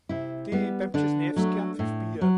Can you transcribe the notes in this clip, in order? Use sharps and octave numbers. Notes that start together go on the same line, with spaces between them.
C3 E4
G3 B3
D3 D4
F#3 A3
A2
F#3